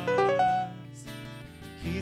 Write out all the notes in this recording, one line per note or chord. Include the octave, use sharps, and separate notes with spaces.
B4
G4
C#5
F#5